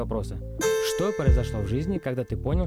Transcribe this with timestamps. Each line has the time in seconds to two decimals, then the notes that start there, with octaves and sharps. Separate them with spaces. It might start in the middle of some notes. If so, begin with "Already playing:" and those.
0.61 A4 C5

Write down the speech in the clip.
вопросы. Что произошло в жизни, когда ты понял,